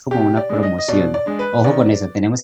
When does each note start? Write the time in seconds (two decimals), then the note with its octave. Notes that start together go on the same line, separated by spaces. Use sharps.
0.11 B2 G4
0.37 D5
0.49 G#3 D4
0.63 D#5
0.78 D#5
0.88 B2 D5
1.14 D5
1.26 G#3 D4
1.39 B4
1.64 D#3 D5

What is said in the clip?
como una promoción. Ojo con eso, tenemos